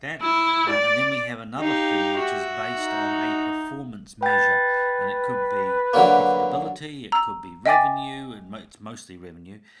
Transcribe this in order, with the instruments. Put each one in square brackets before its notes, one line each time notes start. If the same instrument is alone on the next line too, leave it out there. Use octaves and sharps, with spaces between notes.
[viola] E4
D5
[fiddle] D#4 F5 [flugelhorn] G4
[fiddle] F#4 E5
[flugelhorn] D#4
[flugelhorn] B4 [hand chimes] G5 A6
[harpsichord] D3 F#3 A#3
[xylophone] A#5 E6
D#5 E5 G5 G#5 D6 A6